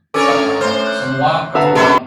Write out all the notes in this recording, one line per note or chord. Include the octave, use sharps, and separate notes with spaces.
C#4 D4 A4 A#4 C#5 G#5 D6 A6
A3 C5 C6 F6
F#6
D3 B4 E5 F#5 A5 A#5
A#1 F#2 E4 F#4 G#4 A4 C6